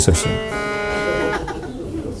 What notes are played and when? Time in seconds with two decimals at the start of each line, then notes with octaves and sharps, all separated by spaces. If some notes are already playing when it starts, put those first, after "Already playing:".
Already playing: A#2
0.13 G3 G#3
0.23 A3
0.32 G3
0.51 F#2 G#3
0.71 D3
0.90 F#2
1.09 F#2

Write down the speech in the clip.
совсем.